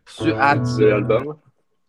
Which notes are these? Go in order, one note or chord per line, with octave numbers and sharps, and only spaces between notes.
A2
B2